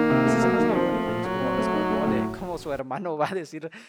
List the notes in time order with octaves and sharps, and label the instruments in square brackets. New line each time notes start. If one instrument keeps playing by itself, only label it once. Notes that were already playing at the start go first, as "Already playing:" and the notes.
Already playing: [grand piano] D#3 [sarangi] A#3
[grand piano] C3
A3
F#3
D#3
[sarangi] F3 [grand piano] C4
[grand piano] A3
A#2
[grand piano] A#2 [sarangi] F#3
[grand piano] C4
A3
D#4
A3
A2